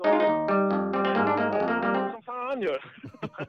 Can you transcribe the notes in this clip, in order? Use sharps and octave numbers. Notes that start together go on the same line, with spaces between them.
G#3 D#4
F4
D#4
D#2
G3
F2
G3 C4
C4
G#2 A#3
D4
G#3 A#3
G#3
F2
A#3
G3 A#3
C4